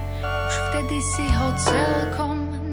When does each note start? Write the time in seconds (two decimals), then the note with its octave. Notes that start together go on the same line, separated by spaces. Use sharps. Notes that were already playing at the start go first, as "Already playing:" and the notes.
0.23 D5 F#5 C#6 F6
1.13 F#5
1.66 D#3 F3 B4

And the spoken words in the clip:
Už vtedy si ho celkom